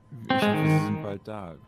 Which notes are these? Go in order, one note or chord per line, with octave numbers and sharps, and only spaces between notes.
C4
G#3
D#3